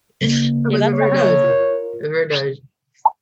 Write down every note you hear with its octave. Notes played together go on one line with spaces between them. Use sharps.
C#3 A#3
C#5
F4 A#4